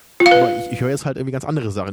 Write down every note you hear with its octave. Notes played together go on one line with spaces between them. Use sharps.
F4
F5
B4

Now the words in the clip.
aber ich, ich höre jetzt halt irgendwie ganz andere Sachen.